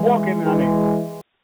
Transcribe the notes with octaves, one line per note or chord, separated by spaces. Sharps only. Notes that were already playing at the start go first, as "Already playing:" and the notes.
Already playing: E3 G#3
E3 G#3